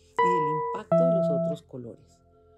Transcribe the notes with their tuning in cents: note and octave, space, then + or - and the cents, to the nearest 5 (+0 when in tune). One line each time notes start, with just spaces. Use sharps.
A#4 +0 B5 +0
F3 -35 E5 +0